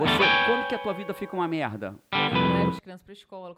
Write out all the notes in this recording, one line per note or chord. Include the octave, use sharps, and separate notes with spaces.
E2 D3 G3 A3 A5
B4 C#5 D#5 G5 G#5
D3 G3
C2 F2 B4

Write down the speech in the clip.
Você, quando que a tua vida fica uma merda? Quando eu não levo as crianças pra escola.